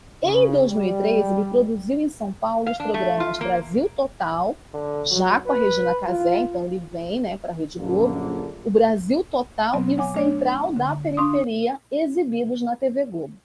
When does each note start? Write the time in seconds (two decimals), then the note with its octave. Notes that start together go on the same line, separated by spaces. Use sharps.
0.24 C#3
0.69 G3
2.66 F5
2.80 D4
2.94 A3
3.20 F4
3.41 A#3
4.73 D3
5.11 F#3
5.47 B4
6.08 F4
7.77 A#1 F#2 D3 A#3
9.74 B2 F#3 B3 C4
9.97 C#5 F#5 G#5 D6
10.14 A3 D4 C#5
10.76 D3
11.17 D4 F5 C6 C#6 D#6